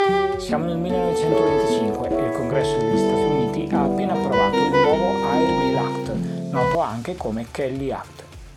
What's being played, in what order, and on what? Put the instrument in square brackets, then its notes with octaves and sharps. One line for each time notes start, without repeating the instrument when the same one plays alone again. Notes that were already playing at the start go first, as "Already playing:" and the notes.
Already playing: [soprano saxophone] G4
[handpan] F#3
A#3 D4
[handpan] B3 [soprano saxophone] A4
[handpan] E4 G#4 C#5 E5
B3
E4 G#4 C#5 E5
[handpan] D3 [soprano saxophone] A4
[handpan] G3 B3 E4
D3
G3 B3 E4
[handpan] G3 [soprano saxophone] A#4
[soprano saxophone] B4
[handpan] C4 F4 [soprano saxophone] A#4
[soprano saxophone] B4
A4
[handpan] G3 [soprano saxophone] A#4
[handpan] C4 F4
C#3
F3 A3
[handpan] C#3 [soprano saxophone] B4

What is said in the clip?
Siamo nel 1925 e il Congresso degli Stati Uniti ha appena approvato il nuovo Airmail Act, noto anche come Kelly Act.